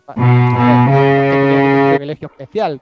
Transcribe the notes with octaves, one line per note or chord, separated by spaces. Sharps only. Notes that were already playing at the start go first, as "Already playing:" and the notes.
B2
B2
C#3